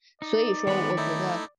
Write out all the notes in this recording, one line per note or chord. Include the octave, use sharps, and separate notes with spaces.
D#4 D5
D#3 G#3 B3 C#5 B5
A3 D#4 E4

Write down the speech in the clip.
所以说，我觉得。